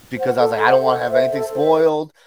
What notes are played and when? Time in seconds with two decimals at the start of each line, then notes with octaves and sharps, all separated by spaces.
0.16 C5 F#5
0.40 A4
0.63 C5 F#5
0.86 A4
1.09 C5 E5
1.32 A4
1.55 C5 E5